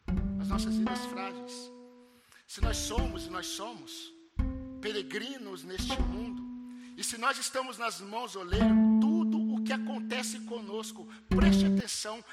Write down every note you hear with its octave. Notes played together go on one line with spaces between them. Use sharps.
F#3
G3
A3
B3
D4
E4
C4
B3
C4
B3
G3
A3
F#3
G3